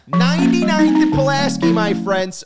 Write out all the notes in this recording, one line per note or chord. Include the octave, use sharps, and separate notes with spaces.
F3
A#3 C#4
G3
D#4
C4
D#4
D3
F#3 A3 C4
F3 E4
A3 C#4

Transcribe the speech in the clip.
99th and Pulaski, my friends.